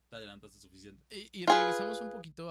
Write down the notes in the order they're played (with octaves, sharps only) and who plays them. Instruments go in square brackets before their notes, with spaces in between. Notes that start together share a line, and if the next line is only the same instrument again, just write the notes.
[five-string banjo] F4 G#4 B4